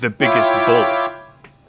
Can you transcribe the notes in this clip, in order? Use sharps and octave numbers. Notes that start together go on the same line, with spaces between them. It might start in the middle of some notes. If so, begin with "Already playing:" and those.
E4 F4 C#5 E5 G5 D6